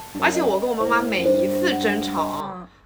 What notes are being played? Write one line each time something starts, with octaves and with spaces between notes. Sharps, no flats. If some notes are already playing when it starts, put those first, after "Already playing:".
Already playing: A5
G2
F#2
D#5
A2 C5
F#2
G2 C5
F#5
D#5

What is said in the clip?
而且我跟我妈妈每一次争吵，嗯